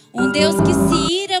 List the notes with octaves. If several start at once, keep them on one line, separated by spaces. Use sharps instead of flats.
G3 F6
G3
A1
G3
E6